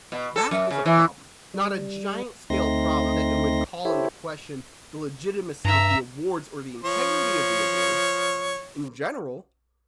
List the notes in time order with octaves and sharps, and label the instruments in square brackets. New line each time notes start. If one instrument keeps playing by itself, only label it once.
[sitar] B2
A4
F#2
C#3
E3
[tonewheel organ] G3
D2 A3 C4 D#4 C6 A#6
E4 G4 A4 C5 C#5 E5
[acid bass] G2 [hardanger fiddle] E5 A#5
[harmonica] F3 C#5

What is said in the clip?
that is a problem. Not a giant scale problem that it would call into question the legitimacy of the awards or the integrity of the awards in general,